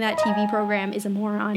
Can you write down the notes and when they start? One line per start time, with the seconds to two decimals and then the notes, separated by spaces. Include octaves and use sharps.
0.07 E5
0.13 B5
0.18 D#5
0.23 A#5
0.28 G#5